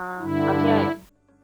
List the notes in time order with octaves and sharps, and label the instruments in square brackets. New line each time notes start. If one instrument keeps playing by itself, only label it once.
[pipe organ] G2 D3 E4